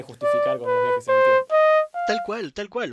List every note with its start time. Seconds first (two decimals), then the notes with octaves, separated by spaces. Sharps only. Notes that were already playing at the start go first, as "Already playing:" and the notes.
0.23 D5
0.66 B4
1.09 C5
1.52 D#5
1.95 F5